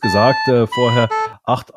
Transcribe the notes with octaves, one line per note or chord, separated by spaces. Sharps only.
A5
B5
A4